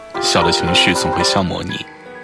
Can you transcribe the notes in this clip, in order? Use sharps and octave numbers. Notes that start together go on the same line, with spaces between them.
F4 G4
G3 A#4
C4
G3
C5
G3 D5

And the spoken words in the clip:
小的情绪总会消磨你，